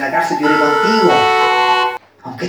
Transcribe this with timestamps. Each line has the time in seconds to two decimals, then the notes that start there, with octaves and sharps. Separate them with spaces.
0.13 G#5 A5
0.43 A4 A#4 B5 F6 F#6
1.08 F#4
1.39 B4 A5 C6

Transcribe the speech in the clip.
a la cárcel, yo iré contigo. Aunque